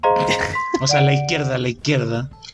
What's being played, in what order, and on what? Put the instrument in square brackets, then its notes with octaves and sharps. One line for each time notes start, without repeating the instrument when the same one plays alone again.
[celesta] G#4 C5 D#5 F5 A#5 C6
C6 B6
D5 F#5 D7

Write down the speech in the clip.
O sea, la izquierda, la izquierda.